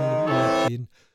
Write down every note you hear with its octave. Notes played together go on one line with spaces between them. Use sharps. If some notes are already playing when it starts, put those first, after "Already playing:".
Already playing: D#3 G#3 D#4
E3 C4 E4 A4 C#5